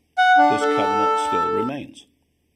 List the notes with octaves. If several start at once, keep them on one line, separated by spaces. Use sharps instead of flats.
F#5
D4
A4